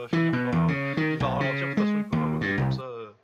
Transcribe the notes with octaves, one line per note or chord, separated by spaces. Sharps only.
E3
B2
E2
C#3
D#3
B1
C#3
G#3
D#2
G2
C2